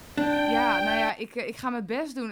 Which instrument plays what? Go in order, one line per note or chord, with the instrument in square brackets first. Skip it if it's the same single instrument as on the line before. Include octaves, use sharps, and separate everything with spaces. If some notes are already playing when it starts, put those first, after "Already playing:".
[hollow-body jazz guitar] D4 [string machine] G5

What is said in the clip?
Ja, nou ja, ik, eh, ik ga mijn best doen.